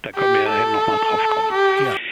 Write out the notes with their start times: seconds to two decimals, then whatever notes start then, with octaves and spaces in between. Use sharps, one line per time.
0.15 G4
0.49 A4
1.52 G4